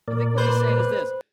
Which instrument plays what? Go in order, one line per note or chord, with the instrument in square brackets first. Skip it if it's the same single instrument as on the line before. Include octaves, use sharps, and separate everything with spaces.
[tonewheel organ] A#2 A#4 D5
[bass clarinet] B4 [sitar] C5